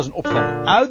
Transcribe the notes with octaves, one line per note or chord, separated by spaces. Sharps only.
D4
A#2
D3